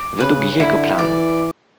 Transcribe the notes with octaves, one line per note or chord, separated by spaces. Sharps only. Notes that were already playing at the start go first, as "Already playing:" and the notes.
Already playing: D6
C#3 B4
D3 E4
E3 D5